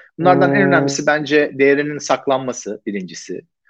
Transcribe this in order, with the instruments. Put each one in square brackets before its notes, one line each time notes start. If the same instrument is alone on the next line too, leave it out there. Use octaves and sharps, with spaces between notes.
[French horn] C#3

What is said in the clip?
bunlardan en önemlisi bence değerinin saklanması birincisi.